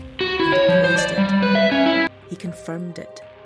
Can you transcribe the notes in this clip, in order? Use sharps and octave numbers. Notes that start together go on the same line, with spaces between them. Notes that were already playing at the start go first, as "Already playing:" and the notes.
F#4
E4
C#5
F3
C5
D5
G3
B4
E5
C#4
E4